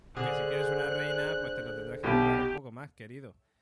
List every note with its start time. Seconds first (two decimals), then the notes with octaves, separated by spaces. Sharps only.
0.17 D3 G#4 C5 D5 F#6
2.04 B1 B2 G4